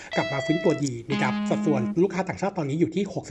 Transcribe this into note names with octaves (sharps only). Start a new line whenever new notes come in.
E5
G#3